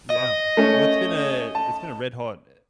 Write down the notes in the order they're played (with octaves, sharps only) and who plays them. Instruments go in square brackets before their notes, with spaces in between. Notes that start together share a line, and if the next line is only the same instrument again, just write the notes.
[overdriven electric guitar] D#5
[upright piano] A3 C#4
A5